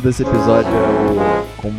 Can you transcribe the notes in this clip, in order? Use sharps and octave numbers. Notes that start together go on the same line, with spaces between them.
E3 C#4 G#4 C5
E3 F#3 A3 C4 C#4
C#3 F3 G#3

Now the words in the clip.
desse episódio é o. Como